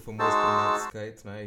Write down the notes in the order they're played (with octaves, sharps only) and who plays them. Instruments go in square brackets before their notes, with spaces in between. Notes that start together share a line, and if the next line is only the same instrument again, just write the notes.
[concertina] G#3 D#4 F#4 C5 A5 E6